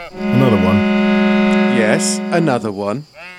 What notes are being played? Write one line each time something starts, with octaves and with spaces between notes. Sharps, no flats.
F#3 G#3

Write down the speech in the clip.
Another one. Yes, another one.